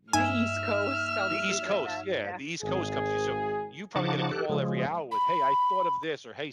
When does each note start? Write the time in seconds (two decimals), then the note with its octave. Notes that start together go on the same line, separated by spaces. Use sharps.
0.13 G2 A#3 D#4 E5 G#5 F6
2.62 G#1 G#4
3.96 C#3 F3 D#4 F#5 A5 D6
4.31 G4 A4 F#6
4.49 C#3 F3 G#3
5.11 B5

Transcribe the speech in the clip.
You know, the East Coast. I'll the East Coast, that, yeah, the East Coast comes to you. So you probably get a call every hour with, "Hey, I thought of this," or "Hey,